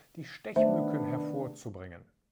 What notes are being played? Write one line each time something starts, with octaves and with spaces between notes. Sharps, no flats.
D#3 A3 B3 D4 C5 E5